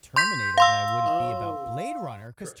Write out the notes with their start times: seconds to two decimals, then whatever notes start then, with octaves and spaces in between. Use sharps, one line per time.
0.16 C6 G6 B6
0.58 F5 C6 E6